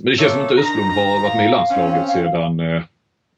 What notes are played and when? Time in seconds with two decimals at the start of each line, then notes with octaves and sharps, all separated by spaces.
0.18 A3 A#3 A4 C#5
0.58 D#3 D4 A#5
1.26 F5
1.69 C4 C#4